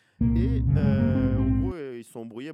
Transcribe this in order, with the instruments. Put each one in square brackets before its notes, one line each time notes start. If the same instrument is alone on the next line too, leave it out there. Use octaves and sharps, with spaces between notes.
[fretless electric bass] C2 A#2 A#3
C4
G#1 F#2 C#3
G#3
A#3
A#1 G#2 C4
C4